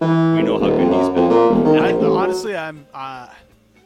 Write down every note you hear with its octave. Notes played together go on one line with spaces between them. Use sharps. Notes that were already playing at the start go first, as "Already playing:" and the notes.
E3
G#1
D#1
F2
F#2
F2
A#2
E1
D#3
A#1
A1
F#3